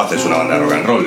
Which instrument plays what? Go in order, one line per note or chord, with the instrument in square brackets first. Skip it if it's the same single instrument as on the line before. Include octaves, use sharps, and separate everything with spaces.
[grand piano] B2 C4
[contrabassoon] D3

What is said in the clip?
haces una banda de rock and roll,